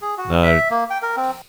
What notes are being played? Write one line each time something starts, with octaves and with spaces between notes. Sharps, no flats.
G#4
F#4
E5
A#3
G5
A#4
C4